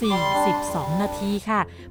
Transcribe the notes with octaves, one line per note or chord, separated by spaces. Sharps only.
D6
G3 C6
D4
G3
G3
D4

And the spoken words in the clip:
42 นาทีค่ะ